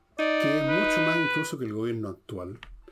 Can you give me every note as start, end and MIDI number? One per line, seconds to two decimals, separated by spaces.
0.19 1.21 63
0.19 0.56 74
0.68 1.50 71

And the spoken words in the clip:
que es mucho más incluso que el gobierno actual,